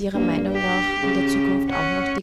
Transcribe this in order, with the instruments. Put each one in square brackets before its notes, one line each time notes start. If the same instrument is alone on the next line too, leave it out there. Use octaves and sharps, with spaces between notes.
[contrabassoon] G2 [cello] A#3
[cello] G4
[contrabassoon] C#3
[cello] C#4 F#5